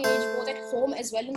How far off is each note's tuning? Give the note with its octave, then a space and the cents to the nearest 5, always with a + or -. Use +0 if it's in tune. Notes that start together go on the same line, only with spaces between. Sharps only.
A3 +0 C5 -15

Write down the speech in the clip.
age, both at home as well in